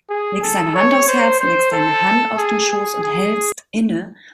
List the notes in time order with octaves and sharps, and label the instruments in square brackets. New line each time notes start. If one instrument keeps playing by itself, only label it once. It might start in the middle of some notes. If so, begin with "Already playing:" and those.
[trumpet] G#4
A4
C#5
C5
C5
A4
G#4
G#4
G#4